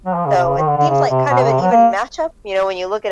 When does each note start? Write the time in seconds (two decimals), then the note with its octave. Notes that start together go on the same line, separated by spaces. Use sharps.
0.06 F#3
0.15 F3
0.26 C#3
0.37 C3
0.46 C#3
0.58 D#3
0.67 D3
0.77 D3
0.89 C#3
1.09 C3
1.30 B2
1.40 C3
1.46 C#3
1.51 C3
1.61 F#3
1.72 A#3